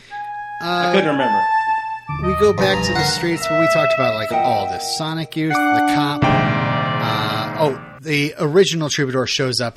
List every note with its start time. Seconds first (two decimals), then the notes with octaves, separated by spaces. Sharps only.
0.12 G#5
1.19 A5
2.09 D#1 D3 D6
2.23 D#5
2.42 G2
2.58 G2 B2 D4 G#5 A5
2.73 F1 B1 F3 A#5
2.95 D3 A#4 F5 F#5
3.40 E5
4.30 A#4 D#5 F#5 G5
5.51 D4 F#5 D6 C7
6.22 A#1 G#2 C3 D#3 G3 D5 G5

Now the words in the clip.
I uh, couldn't remember. we go back to the streets, but we talked about like all this Sonic Youth, the cop. Uh, oh, the original Troubadour shows up.